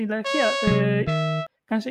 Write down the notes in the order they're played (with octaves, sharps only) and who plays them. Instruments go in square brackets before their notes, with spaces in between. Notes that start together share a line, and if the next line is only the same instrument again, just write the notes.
[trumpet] C#5
[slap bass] C3 F#3
[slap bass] D#3 [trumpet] E5